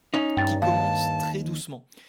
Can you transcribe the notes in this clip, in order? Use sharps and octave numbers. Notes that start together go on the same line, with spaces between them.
C#4 D#4
G2 G5 A6
D#2 F5 A5